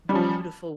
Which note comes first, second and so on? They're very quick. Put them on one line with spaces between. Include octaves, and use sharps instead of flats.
G3 C#4 F3